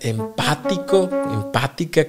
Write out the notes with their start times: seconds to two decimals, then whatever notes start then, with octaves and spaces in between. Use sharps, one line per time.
0.18 A3
0.42 B3
0.65 C#4
0.89 C#4
1.11 C#4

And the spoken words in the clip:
empático, empática